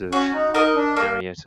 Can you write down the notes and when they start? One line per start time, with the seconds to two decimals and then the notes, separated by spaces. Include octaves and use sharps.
0.12 C#4 F#4
0.33 D#4
0.54 D#4 A#4 D#5
0.76 D4
0.96 A#3